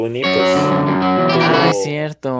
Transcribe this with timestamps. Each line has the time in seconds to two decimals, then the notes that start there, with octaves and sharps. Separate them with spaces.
0.24 F#2 C#5
0.40 F#3
0.55 D3
0.71 F#2
0.87 F#2
1.02 F#3
1.18 E2
1.29 G4
1.34 E3
1.41 G4
1.49 C#3 F#4